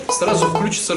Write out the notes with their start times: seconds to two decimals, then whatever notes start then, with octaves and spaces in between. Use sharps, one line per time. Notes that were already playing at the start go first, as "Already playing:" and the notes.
0.09 B4
0.28 E3 A4
0.42 B4
0.55 A4